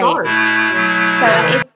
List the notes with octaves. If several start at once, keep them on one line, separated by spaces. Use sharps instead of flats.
B2 A3 E4
B2 F#3 A3
C#3 E3 A3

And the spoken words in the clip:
charge. So, so it's